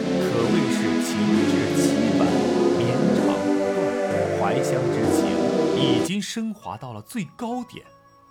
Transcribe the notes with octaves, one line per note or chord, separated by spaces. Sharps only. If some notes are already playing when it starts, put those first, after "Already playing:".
Already playing: F2 D3 F#3 A3 C4
E3 G#3 B3 E4
G2 D3 F3 A3 C#4
F#2 C#3 F3 G#3 B3
G3 B3 D4
G2 D3 F3 A3
F#2 D#3 G3 B3 E4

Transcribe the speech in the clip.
可谓是情至凄婉，绵长不断，怀乡之情已经升华到了最高点。